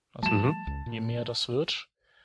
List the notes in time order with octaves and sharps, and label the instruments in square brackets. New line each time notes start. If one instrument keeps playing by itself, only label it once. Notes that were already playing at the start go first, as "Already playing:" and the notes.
[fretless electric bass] F3 G3 A3 [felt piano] A5 E7
[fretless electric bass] C#2
A#2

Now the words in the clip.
Also Mhm. je mehr das wird,